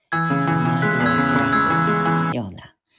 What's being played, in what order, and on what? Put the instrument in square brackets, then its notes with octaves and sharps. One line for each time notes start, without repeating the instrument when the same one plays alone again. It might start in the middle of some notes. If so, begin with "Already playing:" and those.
[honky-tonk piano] E3 [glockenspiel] E6 G#6
[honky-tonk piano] C#3
E3
E3
[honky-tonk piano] G#3 [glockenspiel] F#6 B6
[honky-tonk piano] E2
[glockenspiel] E6 G#6
[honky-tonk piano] C#3
[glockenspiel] F#6
[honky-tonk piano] C#3
[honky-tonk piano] G#3 [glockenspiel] E6 G#6
[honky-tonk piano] E3
G#3
E3